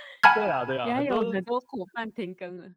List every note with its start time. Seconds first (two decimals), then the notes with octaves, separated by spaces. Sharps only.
0.23 F#5 G#5 A5 B5 F6 G#6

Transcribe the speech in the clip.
对啊，对啊，也有很多伙伴停更了。